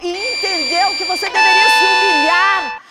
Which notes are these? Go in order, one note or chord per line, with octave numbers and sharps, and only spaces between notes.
D7
B4 A5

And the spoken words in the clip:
e entendeu que você deveria se humilhar